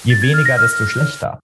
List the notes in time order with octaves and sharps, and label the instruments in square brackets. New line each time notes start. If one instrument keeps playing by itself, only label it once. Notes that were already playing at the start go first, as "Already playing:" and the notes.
[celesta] A6
G#6
F6
A#6
F6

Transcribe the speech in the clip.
Je weniger, desto schlechter.